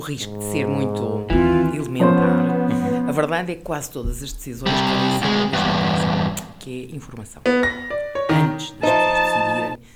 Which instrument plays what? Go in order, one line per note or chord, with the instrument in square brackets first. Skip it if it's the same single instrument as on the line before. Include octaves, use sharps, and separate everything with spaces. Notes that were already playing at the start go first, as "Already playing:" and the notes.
[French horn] G#2
[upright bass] D#2 C4 [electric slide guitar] E3 [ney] F4
[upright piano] F3 C#4 C5 [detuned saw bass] B3
[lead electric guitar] C3 G3
D2 G#3
E2 G2
[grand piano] B3
A#6
D5
C#5
D#3
[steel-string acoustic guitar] F3 D#4 [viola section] A5